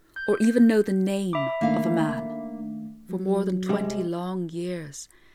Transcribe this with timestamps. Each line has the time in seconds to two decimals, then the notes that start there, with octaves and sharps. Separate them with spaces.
0.16 G6
1.33 E5 B5 D6
1.61 D#3 A3 A#3 D4 F5
3.09 F#3
3.69 C3 G3 G#3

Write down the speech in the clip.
or even know the name of a man. For more than twenty long years,